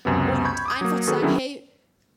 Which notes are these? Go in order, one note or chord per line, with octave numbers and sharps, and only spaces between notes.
C#2 F#2 C3 B3
B5 C#6 G6 G#6
D6 D#6
F#3 A#3
D#3 F#4 G#4 A4 B4
D3 D#3 F#3 G3 C#4 E4